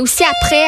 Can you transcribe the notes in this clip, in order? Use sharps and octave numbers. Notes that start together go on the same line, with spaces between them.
F5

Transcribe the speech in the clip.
aussi après